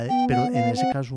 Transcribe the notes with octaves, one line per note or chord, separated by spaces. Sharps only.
B3 G5
F#5
B3
F5
C4 F#5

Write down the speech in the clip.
pero en ese caso